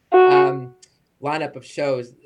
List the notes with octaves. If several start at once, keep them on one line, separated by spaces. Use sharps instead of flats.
F#4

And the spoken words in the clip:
um, lineup of shows.